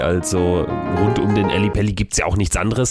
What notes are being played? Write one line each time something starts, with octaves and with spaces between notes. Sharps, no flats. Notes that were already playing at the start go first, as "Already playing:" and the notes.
Already playing: A#2 G#3 F4
D#4
C#4
D#4
F4
C#3 F3 G#3 F4
G#4
G4
G#4
A#4
G#4